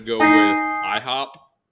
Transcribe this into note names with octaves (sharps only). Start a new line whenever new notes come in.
D#4 G#5 D#6 G6 C7